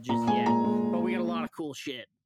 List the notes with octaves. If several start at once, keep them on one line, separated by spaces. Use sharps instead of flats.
A#2 A#5
G#3 G#5
A#2 A#5
G#3